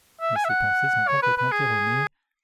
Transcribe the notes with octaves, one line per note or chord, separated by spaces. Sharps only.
E5
G#5
E5
F#5
C#5
B4
B4
G#4